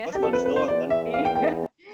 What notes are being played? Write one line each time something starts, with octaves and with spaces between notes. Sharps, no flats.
G4
F2 A4
B4
B4
C5
E2 D5
E5
F5
G5
G5